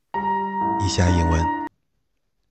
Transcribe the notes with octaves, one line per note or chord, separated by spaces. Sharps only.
G3 A#5
A1
D4 A#5
A#5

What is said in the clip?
以下引文。